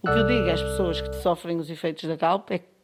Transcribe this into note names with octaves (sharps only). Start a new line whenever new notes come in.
C2 A4 D5 F#5 E6 F#6